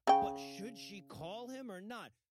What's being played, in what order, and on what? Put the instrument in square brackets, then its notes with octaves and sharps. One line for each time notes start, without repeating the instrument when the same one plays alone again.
[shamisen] C#3 G5